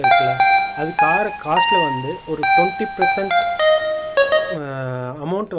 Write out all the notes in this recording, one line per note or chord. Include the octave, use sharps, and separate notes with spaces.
G5
F5
G5
G#5
A#5
G5
G5
F5
D#5
C#5
D#5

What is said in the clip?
இருக்குல்ல அது கார காஸ்ட்டில் வந்து ஒரு டுவெண்ட்டி பர்சன்ட் அமௌண்ட்